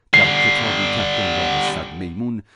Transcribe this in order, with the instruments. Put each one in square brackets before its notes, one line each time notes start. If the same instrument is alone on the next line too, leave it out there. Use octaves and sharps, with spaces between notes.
[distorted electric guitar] D3 G3 [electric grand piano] C7